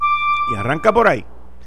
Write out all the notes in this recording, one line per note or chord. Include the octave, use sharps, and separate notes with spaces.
D6